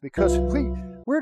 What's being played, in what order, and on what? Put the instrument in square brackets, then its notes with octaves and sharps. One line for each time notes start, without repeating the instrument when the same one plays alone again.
[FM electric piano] C2 F#3 F4 B4 E5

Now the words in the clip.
because we, we're